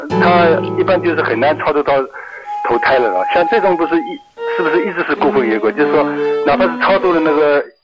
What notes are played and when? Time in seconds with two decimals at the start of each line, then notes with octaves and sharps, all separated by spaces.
0.10 A2 E3 F#3 G3 A4
2.46 G#5
4.39 A#4
5.17 G#3
5.79 D3
6.18 A4
6.53 B3
7.00 B4